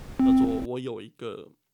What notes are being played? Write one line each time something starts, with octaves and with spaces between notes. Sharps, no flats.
C4